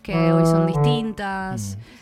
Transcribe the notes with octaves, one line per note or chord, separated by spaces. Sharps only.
E3
D3